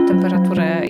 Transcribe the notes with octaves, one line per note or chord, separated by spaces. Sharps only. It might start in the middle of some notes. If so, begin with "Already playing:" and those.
Already playing: C#4 F4
F#3
F#3
F#3